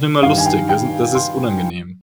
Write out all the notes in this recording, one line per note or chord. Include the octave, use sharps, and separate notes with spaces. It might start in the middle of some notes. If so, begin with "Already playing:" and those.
G2 D#3 G3 F5
G#5
G5
G5
C6